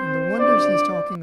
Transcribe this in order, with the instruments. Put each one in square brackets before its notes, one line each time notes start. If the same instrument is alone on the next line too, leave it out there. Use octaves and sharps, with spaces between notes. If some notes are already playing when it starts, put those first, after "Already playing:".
Already playing: [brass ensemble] C4 C5
D2 D3 G3 D4 F4 D5